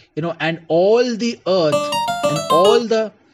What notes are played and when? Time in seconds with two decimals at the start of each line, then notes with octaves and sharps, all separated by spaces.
1.72 D4
1.92 A#5
2.08 F5
2.24 D4
2.36 E5
2.50 C5
2.65 G#4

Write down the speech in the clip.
you know, and all the earth and all the,